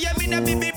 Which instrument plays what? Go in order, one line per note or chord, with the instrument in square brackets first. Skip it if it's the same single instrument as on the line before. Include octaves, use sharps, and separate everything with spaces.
[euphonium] A#2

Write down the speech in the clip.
aim in a baby